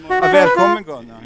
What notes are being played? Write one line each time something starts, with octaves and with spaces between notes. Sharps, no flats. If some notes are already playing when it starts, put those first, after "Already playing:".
F#4
F#4
D4
B4
F4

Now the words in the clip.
Ja, välkommen Gunnar.